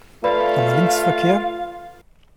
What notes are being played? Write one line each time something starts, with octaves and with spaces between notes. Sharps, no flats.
A3 F4 B4 D5 F5 B5